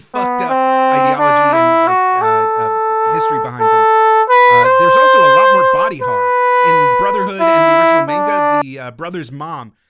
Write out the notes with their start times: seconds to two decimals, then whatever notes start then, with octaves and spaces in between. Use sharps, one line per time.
0.14 B3
0.49 C4
1.19 D4
1.53 E4
1.87 F#4
2.21 A4
3.60 A4
4.29 B4
4.64 C5
6.02 B4
7.40 E4
8.09 D4